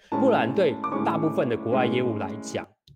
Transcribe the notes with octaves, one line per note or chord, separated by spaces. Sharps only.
A2 G#3 C#4 A5
D6
A2 G#3 C#4 C#6
A2 G#3 C#4